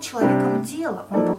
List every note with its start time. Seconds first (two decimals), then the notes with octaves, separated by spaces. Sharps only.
0.21 C3 G3 D4 G4
1.14 F3 A#3 D#4 A4 D5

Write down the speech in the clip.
человеком дела, он был